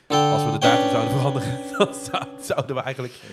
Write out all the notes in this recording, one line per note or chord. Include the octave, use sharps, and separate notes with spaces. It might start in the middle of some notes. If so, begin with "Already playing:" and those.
D3 A4 G5
C#4 D4 B4 C#5 G5